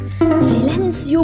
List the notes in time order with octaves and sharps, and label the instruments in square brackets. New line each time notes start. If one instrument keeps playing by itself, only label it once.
[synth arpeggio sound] E4
D#4
C3
A#3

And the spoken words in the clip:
Silenzio